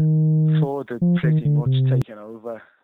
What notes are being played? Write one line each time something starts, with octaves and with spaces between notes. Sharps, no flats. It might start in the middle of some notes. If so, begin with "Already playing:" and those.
Already playing: D#3
F3
D#3
D3
C3